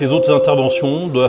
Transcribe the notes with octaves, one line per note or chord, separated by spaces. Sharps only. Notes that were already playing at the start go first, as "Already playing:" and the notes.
C5
F4